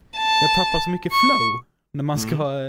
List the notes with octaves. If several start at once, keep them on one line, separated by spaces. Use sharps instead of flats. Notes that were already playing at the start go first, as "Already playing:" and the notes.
A5
C#6